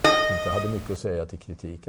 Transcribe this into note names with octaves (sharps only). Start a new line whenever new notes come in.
D#5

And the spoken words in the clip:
inte hade mycket att säga till kritik.